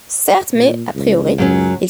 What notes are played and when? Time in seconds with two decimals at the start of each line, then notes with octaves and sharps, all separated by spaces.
0.54 A#2
0.95 C#2
1.38 F#2 F#3 C#4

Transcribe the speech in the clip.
Certes, mais a priori, il